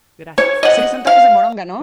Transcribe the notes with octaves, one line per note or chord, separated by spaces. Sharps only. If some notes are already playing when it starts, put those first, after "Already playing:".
C#5
D#5 F#5
F5